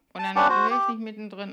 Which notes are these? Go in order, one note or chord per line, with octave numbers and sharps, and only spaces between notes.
A5
C#4 D4 G4 B4 F#5 A5
F#4 C5
G4